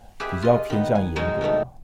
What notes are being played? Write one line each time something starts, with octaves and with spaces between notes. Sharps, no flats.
G4 G#4 B4 E5
F4 D#5
D#3 B3
G#5
B2 F#3 G#3 D#4
B2 D#3 A3 D#4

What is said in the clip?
比较偏向严格啦。